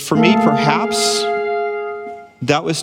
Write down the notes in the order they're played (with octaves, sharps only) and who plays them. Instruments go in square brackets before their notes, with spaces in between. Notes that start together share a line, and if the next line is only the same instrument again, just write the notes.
[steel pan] A3 A#3 A4 [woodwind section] G#4 F5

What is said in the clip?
for me, perhaps that was